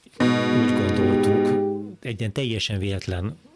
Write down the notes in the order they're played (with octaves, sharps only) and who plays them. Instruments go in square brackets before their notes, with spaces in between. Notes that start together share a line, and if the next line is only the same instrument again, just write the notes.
[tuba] G#2 [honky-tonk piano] B2
[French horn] G4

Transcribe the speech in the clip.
úgy gondoltuk, egy ilyen teljesen véletlen